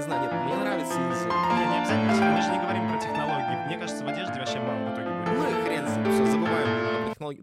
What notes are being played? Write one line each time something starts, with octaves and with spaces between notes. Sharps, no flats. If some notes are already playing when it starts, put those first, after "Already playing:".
Already playing: D4
F4 A#5
E3
C4
E4
F3
F3
F3 C6
A#5
A#3
A5
D4
A2
G3 F5
G5
D4
A5
F4 A#5
A2
A3 A#5
A5
D4
A5
F4 G5
E3
A3
D4
F4 F5
A#2
A3 D5
C4
F4
F3
E3 A4
A#4
A#3
A4
D4
A2
A3 G4
E4
A#2 A4
A#2
A3